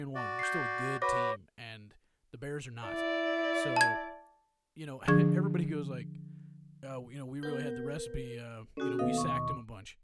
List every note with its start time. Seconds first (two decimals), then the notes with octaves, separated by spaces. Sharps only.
0.15 F#4 D5
0.39 G6 C7
1.02 F#4 B4 C#5 D6 A#6
2.87 E4 D5
3.76 A5 G#6
5.08 D3 F3 D4 G#4 C#6 G#6
7.43 B3 A#4 G6
8.77 D3 C#4 F#4 G#4
8.99 D#2 B2 A4 D#5 F5
9.18 C#6